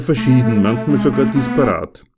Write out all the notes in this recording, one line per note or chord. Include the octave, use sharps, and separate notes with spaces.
A3
A3
A3
G#3
A3
B3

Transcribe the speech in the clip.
verschieden, manchmal sogar disparat.